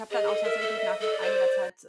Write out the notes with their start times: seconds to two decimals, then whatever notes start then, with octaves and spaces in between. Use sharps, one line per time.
0.10 G#4 D#5
0.28 A4
0.44 A#4 E5
0.62 A4
0.79 D#5
1.01 A4
1.12 D5
1.23 C5